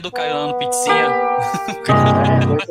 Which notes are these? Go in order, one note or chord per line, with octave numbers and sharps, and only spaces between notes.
B3
A#3 G4
G2 C3 G#3 D#5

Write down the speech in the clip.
do Caio lá no Pizzinha. é, pois